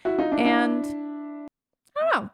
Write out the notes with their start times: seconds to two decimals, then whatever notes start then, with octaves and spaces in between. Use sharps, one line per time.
0.05 E4 F#4
0.19 D#4 F4
0.32 D4 E4
0.45 D4 E4